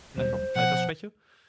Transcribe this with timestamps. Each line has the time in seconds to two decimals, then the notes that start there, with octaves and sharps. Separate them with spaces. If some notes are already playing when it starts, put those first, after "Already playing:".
0.16 D#2 F#3 G3 C5
0.56 B2 F3 F#5